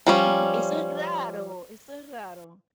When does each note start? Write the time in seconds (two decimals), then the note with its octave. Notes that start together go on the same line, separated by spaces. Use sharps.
0.07 F3 G3 C#4